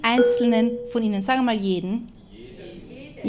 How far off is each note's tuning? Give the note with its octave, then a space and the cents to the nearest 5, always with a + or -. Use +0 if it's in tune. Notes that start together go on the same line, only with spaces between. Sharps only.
B4 -30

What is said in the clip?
einzelnen von ihnen. Sag mal jeden. Jeden.